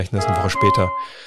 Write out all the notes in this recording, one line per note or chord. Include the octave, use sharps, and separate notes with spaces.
D3 A#3 G#4 E5
C#4 C6